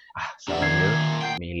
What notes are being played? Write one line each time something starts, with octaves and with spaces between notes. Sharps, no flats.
A#2 D4 G4 D5 E5 F#5
D#3 G#6 C7
F#5 G5 G6 C7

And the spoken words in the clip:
ah, ça va mieux. Mais